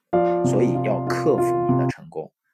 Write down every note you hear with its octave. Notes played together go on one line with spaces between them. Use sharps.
F3 D5 F5
C3
F4
F4
F4
C3